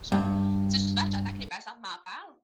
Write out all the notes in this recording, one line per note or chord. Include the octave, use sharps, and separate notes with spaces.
G2